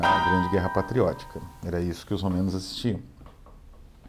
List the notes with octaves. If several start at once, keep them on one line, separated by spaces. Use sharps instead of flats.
G5 A#5 B5 D#6 G6